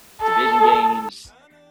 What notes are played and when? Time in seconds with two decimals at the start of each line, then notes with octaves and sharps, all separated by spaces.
0.22 A4